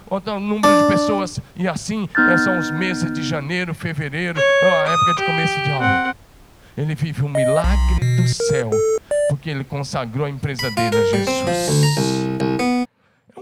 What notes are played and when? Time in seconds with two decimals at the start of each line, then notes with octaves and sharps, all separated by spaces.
0.63 D4
2.15 B3 D#4 F6 G6 A6
4.35 C#5
4.87 D#6
5.19 G4
5.80 C4 F#5
7.35 D#5
7.64 B1
8.02 B2
8.40 A#4
8.72 A4
9.11 D5
10.59 B5
10.77 F4
10.92 A#4
11.13 G3
11.27 C4
11.47 F3
11.68 D2
11.83 A#5
11.97 C2
12.40 C2
12.59 B3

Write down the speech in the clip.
outro número de pessoas, e assim é, são os meses de janeiro, fevereiro, a época de começo de aula. Ele vive um milagre do céu, porque ele consagrou a empresa dele a Jesus. É